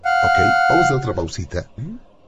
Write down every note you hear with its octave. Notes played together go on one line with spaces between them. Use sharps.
F5 F#5